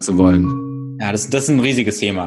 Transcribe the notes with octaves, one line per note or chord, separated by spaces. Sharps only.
C#4
C3